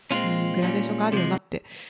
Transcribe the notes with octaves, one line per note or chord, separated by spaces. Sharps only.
A#2 G#3 C4 C#4 F4
A#2 G3 C#4
C3 F3 G#3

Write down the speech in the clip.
うん、グラデーションがあるよなって